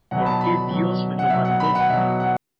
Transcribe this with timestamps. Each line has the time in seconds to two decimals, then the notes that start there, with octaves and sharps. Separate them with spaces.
0.11 B2 F#3 F#5
0.22 B5
0.26 A5
0.41 B5
0.71 B2 F#3
1.19 F#5
1.30 B2 F#3 E5
1.45 F#5
1.60 B5
1.75 F#5
1.89 B2 F#3 E5
2.20 F#5